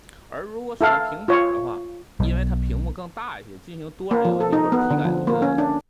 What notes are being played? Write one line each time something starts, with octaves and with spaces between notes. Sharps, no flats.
E4 A4 F5
F4 C#5
B1
A#3
F3
A4
D#4
B3
D3
F3
A#3
C#4
D4